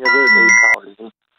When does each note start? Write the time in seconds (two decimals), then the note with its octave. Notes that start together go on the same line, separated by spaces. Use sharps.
0.05 B5 F6 B6
0.27 B6
0.49 C7